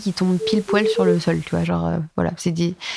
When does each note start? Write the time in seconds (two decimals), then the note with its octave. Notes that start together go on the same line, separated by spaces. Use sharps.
0.40 A4
0.68 G4
0.82 A4
0.96 A#4
1.05 A4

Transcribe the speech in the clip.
qu'ils tombent pile poil sur le sol, tu vois, genre euh, voilà, c'est des,